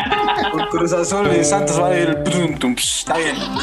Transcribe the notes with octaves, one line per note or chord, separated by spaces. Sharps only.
G#4
D3